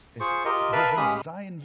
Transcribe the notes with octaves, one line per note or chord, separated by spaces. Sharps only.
F4 G#4 C5 C#6
F4 G4 A#4 D#5
A#4 B4 E5 F5 A5 B5
G#3 C#4 G4 F5 B5 D#6